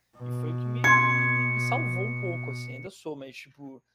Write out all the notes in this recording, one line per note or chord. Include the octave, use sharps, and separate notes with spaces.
B2
C6 G#6 C#7